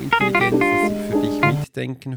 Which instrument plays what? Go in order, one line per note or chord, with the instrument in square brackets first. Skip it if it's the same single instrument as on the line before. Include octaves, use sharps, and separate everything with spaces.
[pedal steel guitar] A#4
[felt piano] G3 [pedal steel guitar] G#4
[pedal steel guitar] F4
G4
[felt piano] D4 G4
[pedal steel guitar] F4
[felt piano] G#3
D4 G#4
[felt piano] D3 [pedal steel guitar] F4